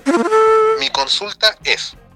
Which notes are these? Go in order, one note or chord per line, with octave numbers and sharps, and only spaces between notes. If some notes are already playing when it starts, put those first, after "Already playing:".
C#4
F4
A#3
F4
A4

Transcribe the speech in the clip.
Mi consulta es,